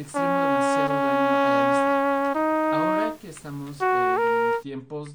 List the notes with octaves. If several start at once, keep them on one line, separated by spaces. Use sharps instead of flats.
C#4
C#4
D#4
F#4
A#4